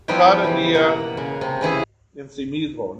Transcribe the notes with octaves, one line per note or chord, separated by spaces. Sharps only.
F3 G3 B3 E4 G4
C#3 E3
B2 A#3 F#5
C#3
C3
C#3 E3 E4 G#4